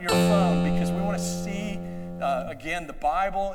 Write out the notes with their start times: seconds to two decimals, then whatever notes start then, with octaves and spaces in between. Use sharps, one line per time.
0.09 F2 A4